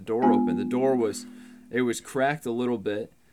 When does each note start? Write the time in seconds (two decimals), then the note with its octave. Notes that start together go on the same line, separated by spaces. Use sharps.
0.22 G#3 B3 D4 F4 G#5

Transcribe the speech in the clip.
door open. The door was, it was cracked a little bit,